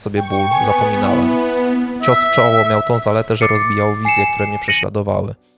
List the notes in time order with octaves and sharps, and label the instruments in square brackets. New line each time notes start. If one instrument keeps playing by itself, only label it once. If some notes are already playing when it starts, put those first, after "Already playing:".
[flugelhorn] G5 [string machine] C#6
[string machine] B3 [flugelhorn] G#5
[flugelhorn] E4
[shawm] E5
[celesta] D6 A6 C7 C#7
G#5 C7 C#7 E7
A#6 C#7 D#7 F#7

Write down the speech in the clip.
sobie ból, zapominałem. Cios w czoło miał tą zaletę, że rozbijał wizje, które mnie prześladowały,